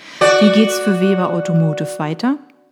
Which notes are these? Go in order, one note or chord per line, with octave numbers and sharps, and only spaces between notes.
F#4 D5